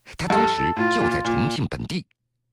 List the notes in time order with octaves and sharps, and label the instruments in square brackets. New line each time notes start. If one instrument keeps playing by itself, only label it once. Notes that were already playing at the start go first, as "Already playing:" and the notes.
[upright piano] G2 [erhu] A4
[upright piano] A2 [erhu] F4
[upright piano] A#2
A#2